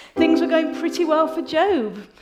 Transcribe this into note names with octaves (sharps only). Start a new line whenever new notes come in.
C4 D4 E4 G4 B4